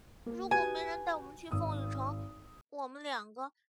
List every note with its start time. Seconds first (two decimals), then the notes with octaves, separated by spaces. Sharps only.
0.26 A#3
0.51 F#4 G4 B4 G#5
1.51 G#1 D#6 E6